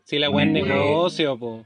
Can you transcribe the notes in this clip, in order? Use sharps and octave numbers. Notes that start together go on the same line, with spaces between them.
D#3 G#3 C#4